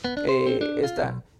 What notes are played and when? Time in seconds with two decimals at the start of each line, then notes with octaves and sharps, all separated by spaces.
0.04 B3
0.17 D4
0.29 C5
0.46 C4
0.61 D4
0.84 F4
1.02 B1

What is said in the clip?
esta,